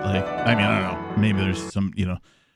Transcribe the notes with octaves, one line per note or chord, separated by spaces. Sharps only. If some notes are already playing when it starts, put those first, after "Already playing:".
Already playing: D3 F#3 D5 F#5
E2 B4 E5
D5 F#5
D3 F#3 D5 F#5
E5 A5
F#2 F#5 B5
E3 A3
F#2
E3 A3